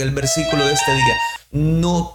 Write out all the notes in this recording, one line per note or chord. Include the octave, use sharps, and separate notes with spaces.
E5
G5
A#5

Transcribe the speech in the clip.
el versículo de este día. No